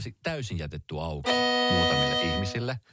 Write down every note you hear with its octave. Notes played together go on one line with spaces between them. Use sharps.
B3 D#5